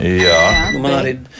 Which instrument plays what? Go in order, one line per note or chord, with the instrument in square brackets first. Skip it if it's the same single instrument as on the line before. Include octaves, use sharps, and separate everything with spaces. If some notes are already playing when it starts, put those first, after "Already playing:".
[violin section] B6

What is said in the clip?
Jā, Jā. Nu, man arī,